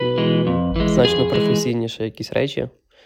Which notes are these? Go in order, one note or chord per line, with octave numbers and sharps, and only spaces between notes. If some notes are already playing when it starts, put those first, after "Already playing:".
Already playing: B4
E3 G#3
F2
E3 G#3
F2 G#4
E3 G#3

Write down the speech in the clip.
значно професійніше якісь речі.